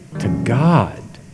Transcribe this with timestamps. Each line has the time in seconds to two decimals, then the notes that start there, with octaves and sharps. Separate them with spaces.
0.12 D#3
0.15 G3
0.18 B2
0.21 C#4
0.24 F3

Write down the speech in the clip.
to God.